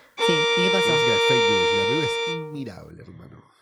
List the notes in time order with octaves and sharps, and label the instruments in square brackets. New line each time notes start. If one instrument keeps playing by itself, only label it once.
[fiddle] A#4 D6